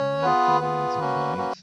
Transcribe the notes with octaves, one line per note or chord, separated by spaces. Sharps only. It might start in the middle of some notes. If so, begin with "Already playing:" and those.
Already playing: C#4 C#5
B3 F4 G#4 B4
B3 F4 G#4
A#3 C#4 F#4
A#3 C#4 F#4